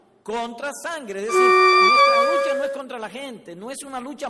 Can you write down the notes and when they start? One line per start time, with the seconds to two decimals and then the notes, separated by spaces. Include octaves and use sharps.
1.32 F#4 D6
1.96 C#5